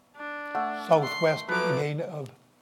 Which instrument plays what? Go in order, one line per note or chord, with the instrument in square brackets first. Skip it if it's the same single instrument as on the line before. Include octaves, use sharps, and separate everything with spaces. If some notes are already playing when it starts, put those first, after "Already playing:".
[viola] D4
[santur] A3 [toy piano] F#5
[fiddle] C6
[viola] F3 F#3 [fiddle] A3 D6 [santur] B4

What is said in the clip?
southwest again of